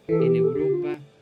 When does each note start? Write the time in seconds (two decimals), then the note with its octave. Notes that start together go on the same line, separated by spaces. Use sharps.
0.09 E3 A4
0.20 G4
0.32 G4
0.44 A4
0.55 D3 G4
0.71 F4